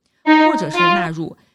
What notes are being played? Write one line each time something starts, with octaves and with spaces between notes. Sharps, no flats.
D#4
F4